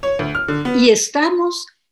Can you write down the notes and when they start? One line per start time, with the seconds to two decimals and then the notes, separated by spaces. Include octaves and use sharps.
0.03 C#5
0.19 D2
0.35 F6
0.48 D3
0.65 B3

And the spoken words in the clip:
Y estamos